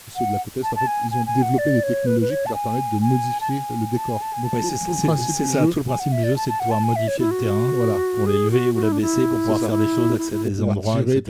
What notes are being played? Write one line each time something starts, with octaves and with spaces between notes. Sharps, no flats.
F#5
A5
A5
G#5
G#5
G#5
F#5
D5
C#5
B4
B4
C#5
A5
G#5
G#5
A5
G#5
A5
G#5
A5
G#5
A5
G#5
G#5
F#5
E5
D5
A5
A5
F#5
A5
G#5
E5
C#5
E4
F#4
G#4
F#4
F#4
E4
D4
E4
E4
E4
E4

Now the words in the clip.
Ceux de la côte Est, en fait, ils ont développé des technologies qui leur permettent de modifier le décor. Donc, Ouais, tout- c'est tout le c'est- principe c'est du ça, jeu- tout le principe du jeu, c'est de pouvoir modifier le terrain Voilà. pour l'élever ou l'abaisser, pour pouvoir ça. faire des choses, accéder à des endroits, tirer, etc.